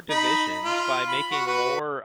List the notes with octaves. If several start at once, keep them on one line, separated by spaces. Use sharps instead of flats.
D#4 B5
F4
B5
F#4
F#4 B4